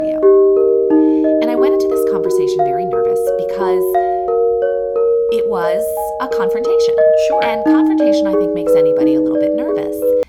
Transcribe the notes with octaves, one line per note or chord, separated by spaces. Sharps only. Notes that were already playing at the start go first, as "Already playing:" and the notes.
Already playing: D#4 D#5
G4
A#4
D#4
D#5
G4
A#4
F#4
F5
A#4
C#5
F#4
F5
A#4
C#5
A#4
A#4
D#5
G#5
A#4
A#4
D#5
G#5
D#4
D5
G#4
B4
D#4
D5
G#4
B4